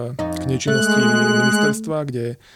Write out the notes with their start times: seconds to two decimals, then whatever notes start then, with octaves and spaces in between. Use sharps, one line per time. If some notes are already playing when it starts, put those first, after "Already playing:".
0.19 F2 D#4
0.68 G#3 A3 F#6